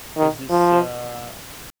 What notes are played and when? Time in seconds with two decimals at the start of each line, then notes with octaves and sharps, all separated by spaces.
0.17 D#3
0.50 F3